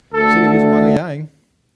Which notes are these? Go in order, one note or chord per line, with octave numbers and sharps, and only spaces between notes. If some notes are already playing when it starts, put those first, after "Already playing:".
D2 D3 A3 A4
A4